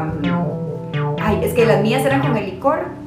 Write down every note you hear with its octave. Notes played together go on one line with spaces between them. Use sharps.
F3
D3
E3
D3
E3
D3
E3
E3
D3
C3
D3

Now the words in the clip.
Mm, ay, es que las mías eran con el licor.